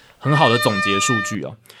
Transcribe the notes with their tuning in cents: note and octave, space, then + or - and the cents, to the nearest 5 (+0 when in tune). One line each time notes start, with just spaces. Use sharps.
D5 +45